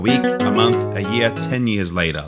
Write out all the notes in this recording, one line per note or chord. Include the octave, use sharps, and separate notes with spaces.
F#3 B3
B3
G#2 B3
F#4
G#2
C#4
E3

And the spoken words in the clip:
week, a month, a year, 10 years later.